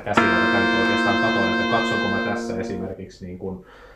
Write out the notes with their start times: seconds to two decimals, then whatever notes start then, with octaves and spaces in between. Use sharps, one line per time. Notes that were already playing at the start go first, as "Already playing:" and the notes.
0.17 A#3 E4 F4 C5